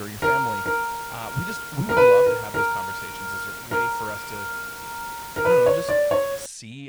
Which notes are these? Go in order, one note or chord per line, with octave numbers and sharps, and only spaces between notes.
A#4
A#4
A#4
B4
A#4
A#4
A#4
A#4
B4
C#5
D5
C#5